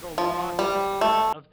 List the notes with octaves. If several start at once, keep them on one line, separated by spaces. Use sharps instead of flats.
F3
G3
A3